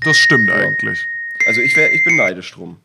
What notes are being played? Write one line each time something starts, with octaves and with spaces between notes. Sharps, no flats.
A#6
C7
C7
C#7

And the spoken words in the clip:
das stimmt eigentlich. Also ich wäre, ich bin neidisch drum.